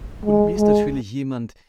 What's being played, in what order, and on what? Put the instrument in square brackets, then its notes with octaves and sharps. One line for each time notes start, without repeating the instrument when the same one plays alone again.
[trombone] G#3
G#3